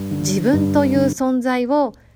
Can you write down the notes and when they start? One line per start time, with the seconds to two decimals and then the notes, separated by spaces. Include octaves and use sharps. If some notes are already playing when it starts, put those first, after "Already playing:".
Already playing: G2
0.11 D3
0.53 G2
0.94 D3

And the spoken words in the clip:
自分という存在を